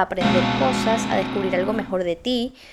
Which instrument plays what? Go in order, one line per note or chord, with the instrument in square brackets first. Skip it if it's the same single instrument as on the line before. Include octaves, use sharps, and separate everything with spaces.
[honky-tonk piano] C#2 B2 [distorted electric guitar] C4 D4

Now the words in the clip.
aprender cosas, a descubrir algo mejor de ti,